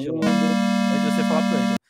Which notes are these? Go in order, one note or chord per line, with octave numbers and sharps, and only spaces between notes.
G#3
G3 A#3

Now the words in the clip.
mundo. Antes de você falar pro Ângelo.